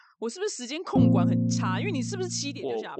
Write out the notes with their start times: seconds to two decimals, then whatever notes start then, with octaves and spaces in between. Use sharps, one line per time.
0.95 A#2 F3 C4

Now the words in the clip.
我是不是时间控管很差？因为你是不是七点就下班？